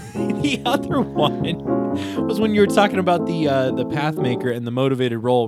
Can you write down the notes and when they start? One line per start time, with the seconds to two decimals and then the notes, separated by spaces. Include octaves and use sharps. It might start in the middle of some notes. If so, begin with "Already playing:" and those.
0.14 B2 G#3 C#4 F4
0.40 C#2
0.65 B2 G#3 C#4 F4
0.90 C#2
1.15 B2 G#3 C#4 F4
1.40 C#2
1.65 B2 G#3 C#4 F4
1.90 G2
2.16 E3 A3 C4
2.41 G2
2.66 E3 A3 C4
2.91 G2
3.17 E3 A3 C4
3.42 G2
3.66 E3 A3 C4
3.91 D#3
4.17 F#3 A3 D4 G4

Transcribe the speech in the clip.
the other one was when you were talking about the uh, the path maker and the motivated role